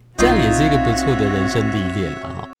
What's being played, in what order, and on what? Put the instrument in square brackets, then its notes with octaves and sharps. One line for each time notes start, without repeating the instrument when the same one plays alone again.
[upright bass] B1 A#3 [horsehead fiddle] C4 F#4 [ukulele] D#4 F4 [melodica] C#5 E5